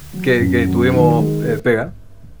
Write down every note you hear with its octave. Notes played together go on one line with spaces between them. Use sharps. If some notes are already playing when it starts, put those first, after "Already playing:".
F#3
F#2
F#3
D#3
G#3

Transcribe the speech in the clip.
que, que tuvimos eh, pega,